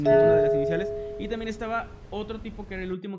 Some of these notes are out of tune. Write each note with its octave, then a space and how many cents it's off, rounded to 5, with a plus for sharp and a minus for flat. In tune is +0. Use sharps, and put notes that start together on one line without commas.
G#4 +0 E5 +0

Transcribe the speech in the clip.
ninguna de las iniciales. Y también estaba otro tipo que era el último